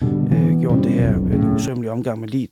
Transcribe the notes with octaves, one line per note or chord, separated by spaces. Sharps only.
B2 D3 G3
E3 B3
B2 G3 C4 C#4
D#1 B1 F2
A2 C#3